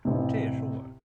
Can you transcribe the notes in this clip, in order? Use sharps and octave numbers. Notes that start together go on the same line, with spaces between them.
A1 C3